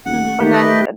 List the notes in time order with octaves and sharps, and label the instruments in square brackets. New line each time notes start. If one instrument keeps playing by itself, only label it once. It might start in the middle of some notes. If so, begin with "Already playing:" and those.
[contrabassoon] D#1 [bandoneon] F#5
[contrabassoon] D#3 [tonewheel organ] A3 G4
[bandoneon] B4 D#5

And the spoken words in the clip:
mhm. und dann